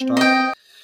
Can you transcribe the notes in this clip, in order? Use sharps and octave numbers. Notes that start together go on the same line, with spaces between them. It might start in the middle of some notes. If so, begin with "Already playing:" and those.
Already playing: C4
D#5 G5